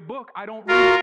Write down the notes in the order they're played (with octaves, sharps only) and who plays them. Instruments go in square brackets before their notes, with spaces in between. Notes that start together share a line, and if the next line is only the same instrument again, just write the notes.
[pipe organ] F4 A#4 [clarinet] F#4